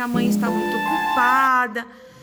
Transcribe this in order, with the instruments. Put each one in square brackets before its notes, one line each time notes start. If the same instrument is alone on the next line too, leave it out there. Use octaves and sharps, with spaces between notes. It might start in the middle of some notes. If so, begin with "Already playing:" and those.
[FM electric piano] F3 G#3 D4
[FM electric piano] D4 F4 B4 [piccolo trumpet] A5
[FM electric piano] F#5 G#5 C6